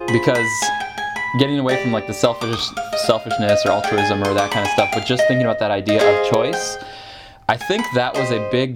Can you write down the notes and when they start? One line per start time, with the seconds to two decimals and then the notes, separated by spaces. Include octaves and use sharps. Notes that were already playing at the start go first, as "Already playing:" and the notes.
Already playing: F4 G#4 C5
0.08 B5
0.35 B5
0.62 G#5
0.80 G5
0.98 G#5
1.16 B5
1.69 G4 D5
2.23 C6
2.41 D6
2.53 D#6
2.59 D6
2.77 F5
2.93 D#5
3.04 F5
3.31 F5
3.49 D#5
3.66 F5
3.84 G#4 D5 G5
3.98 G#5
4.25 C6
4.38 D6
4.51 B5
4.65 G#5
4.78 G5
4.92 F5
5.19 D#5
5.89 D#5
5.99 G#4 C5 D#5 F5
6.53 G5
7.61 G#5
7.79 B5
8.14 G4 C5 D#5